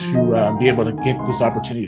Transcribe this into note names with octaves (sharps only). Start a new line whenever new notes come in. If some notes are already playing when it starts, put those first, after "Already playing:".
Already playing: F3
D2 D#5
D2 F5
A#5
D2 G5
F5
D#3
C2 G#5
G#3 C6
A#5
C2 G#5
G#5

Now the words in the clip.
to uh, be able to get this opportunity